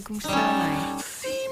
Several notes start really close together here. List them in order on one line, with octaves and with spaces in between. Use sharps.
D#4 G3 C#4 A4